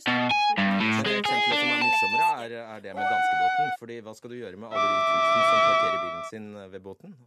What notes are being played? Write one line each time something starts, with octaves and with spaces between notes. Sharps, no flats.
B2
G#5
G2
A2
G#3
G#4
D4
A5
F#5
E5 D6